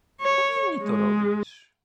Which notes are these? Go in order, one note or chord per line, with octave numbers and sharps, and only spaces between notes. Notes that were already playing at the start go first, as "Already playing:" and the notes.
C#5
G#3